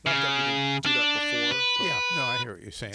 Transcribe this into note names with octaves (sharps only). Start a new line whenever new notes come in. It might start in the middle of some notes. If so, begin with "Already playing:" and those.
C#3
D4
B4